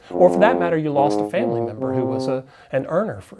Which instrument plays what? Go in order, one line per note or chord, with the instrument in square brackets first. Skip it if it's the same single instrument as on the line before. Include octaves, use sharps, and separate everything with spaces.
[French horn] F2
G#2
A#2
C3